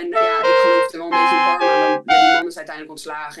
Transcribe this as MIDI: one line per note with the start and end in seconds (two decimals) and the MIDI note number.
0.15 0.39 69
0.15 0.39 76
0.44 0.85 70
0.44 0.85 72
1.12 1.53 60
1.12 1.53 80
1.12 1.53 84
1.60 1.95 67
1.60 1.95 72
1.60 1.95 80
2.09 2.38 77
2.09 2.38 78